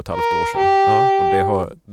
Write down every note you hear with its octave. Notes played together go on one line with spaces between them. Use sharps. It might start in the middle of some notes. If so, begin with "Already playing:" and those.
A#4
G4